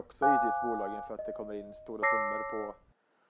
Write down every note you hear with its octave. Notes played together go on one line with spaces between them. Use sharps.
C5 F5 G#5 D6 F#6
D#5
C#5 A5 D6 E6 A#6 C7